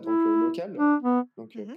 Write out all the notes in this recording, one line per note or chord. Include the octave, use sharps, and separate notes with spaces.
E4
D4
B3